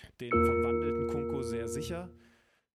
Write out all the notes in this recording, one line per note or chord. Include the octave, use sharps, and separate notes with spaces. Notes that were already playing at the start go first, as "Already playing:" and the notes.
E2 A#3 F4 A#4 E6 C#7